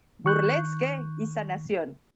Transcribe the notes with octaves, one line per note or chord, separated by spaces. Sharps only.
D#3 C#6 F#6 G6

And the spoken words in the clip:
Burlesque y sanación.